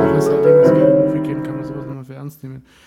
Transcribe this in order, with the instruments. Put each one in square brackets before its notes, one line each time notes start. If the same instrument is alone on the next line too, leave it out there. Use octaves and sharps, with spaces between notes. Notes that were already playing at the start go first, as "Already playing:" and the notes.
Already playing: [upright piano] D3 F#3 A3 C#4 E4 [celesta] G#4
[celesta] A4
B4
[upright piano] D#3 G3 C4 E4 [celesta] C5
[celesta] C#5